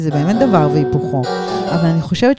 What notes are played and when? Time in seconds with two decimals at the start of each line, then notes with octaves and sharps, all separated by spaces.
0.11 C3 F#4
0.34 B1 G#2 F#3
1.23 F#3 G4 G#4 A#4 B4
1.48 A2 G3 G#4 D5
1.67 C#4 D4 F5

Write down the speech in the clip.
זה באמת דבר והיפוכו. אבל אני חושבת